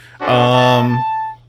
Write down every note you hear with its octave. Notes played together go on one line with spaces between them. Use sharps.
C#4 D4 F#4 A4 C5
D#5 E5 A5
A5